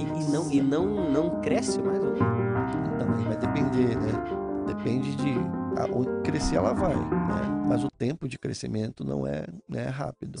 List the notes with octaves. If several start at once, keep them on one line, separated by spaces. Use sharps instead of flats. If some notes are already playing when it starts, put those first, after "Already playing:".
Already playing: D#3
D#4
D#3
D3
D3
D2
D#4
D#4
G#3
C3
G3
G3
A#3
A#2
G3
C2
D#3
A#3
A#2
D#4
C2
C3
C3
D2
F4
G3
D4
G#3
D3
G#3
C4
F3
C4
G3
G3
A#3
C2
C2
C2
D#2
D#2
F3
G#3
D3
D3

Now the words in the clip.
E, e não, e não, não cresce mais a unha? Então, aí vai depender, né? Depende de. A crescer ela vai, né? Mas o tempo de crescimento não é, não é rápido.